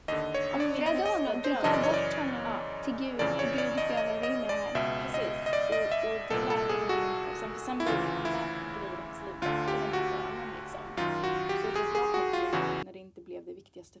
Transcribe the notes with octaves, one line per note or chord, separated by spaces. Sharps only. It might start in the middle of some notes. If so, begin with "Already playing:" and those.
D#2 D3 D#5
C#5
D5
D#5
D#5
C5
F#2 C#3 E3 D#5
D5
C#5
D5
F2 C#3 E3 D5
C#5
D5
D#5
D#5
D#5
D5
C#2 B2 E5
D#5
D#5
D5
D#5
E5
C2 A#2 A4
A4
G#4
F#4
E4
D2 C#3 E3 F4
E4
D2 D3 F4
G4
F#4
F#2 D#3 F4
F#4
G4
G#4
G#4
F#4
F4
E2 C#3 E3 F#4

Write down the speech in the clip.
offrade högsta honom. Du gav typ. bort honom Ja. till Gud. Och Gud, får göra vad du vill med det här. Precis. Och, och det lärde jag mig väldigt mycket av sen. För sen började det hända grejer i hans liv efter den här bönen liksom. Så jag tror att jag kom till en punkt när det inte blev det viktigaste